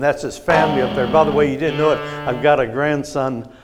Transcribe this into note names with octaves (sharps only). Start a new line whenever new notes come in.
E2 G3 G#3 A#3 C#4 D#4 C#5 F#5
D3